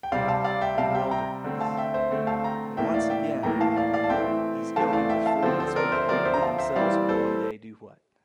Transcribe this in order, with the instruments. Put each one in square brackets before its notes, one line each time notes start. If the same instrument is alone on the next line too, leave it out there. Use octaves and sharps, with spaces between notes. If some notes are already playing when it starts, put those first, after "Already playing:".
[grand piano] G5
C3 G3 C4 D5 F5
F5 A5
D5 F5
E5 G5
C3 G3 C4 F5 A5
E5 G5
G5 A#5
D3 A3 C4
F5 A5
E5 G5
C5 E5
D3 A3 C4
F5 A5
G5 A#5
A2 E3 A#3 E5 G5
D5 F5
E5 G5
A2 E3 A#3 G5 A#5
F5 A5
D5 F5
D5 F5
A5
E3 A3 C4 E5 G5
E3 A3 C4 F5 A5
D5 F5
E5 G5
F5 A5
D3 F3 C4 A4 C5
A4 C5
A#4 D5
C5 E5
D3 F3 C4 A#4 D5
C5 E5
A#5
F5 A5
C5 E5
E3 G3 C4 D5 F5
A4 C5